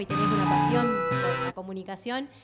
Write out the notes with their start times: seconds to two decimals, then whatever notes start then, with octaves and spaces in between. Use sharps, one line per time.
0.10 F2 D3 D#6
0.44 G#5 A5 B5
0.72 B4 E6
1.12 C3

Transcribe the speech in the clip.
y tenés una pasión por la comunicación